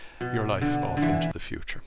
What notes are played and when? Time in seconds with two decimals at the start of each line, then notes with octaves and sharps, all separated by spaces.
0.21 B2
0.61 D3
0.97 D3
1.02 E3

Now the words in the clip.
your life off into the future.